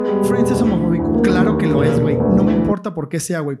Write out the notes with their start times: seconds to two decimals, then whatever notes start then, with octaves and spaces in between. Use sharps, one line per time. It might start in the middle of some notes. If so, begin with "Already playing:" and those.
Already playing: G#3 B3
0.08 G3
0.24 B2
0.38 B2
0.53 D2
0.69 E3
0.83 E3
0.99 D2
1.14 A#3
1.29 D#2
1.45 A#3
1.59 A#3
1.74 E1
1.89 E1
2.05 E1
2.20 D2
2.35 E3
2.51 E3